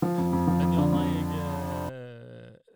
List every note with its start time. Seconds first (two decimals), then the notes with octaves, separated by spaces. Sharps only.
0.02 F3
0.18 F2
0.33 F2
0.47 F3
0.63 F2
0.78 D3
0.93 F2